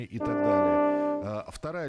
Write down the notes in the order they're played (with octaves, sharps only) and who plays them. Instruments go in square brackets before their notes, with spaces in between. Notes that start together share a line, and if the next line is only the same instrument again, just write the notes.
[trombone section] C2 D4